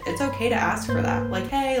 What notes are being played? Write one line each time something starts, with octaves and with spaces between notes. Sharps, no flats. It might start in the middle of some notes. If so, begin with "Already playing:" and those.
G2 B5 C6
A3
G#2 A#3 B4 C5 C6 G6